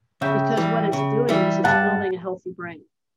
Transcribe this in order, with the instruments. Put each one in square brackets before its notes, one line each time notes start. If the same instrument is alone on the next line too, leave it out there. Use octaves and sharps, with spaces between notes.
[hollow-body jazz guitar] C#3 [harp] E5 G5
[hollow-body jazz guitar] E3 G3
C#3
E3 G3
[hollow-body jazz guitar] G2 [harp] F#5 A5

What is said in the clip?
because what it's doing is it's building a healthy brain